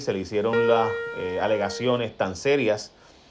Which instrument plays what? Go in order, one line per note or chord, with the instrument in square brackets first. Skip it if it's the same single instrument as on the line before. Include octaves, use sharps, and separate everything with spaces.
[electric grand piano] A#4